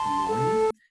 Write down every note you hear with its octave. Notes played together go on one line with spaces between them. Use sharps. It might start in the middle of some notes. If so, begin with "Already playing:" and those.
Already playing: A5 C6
A4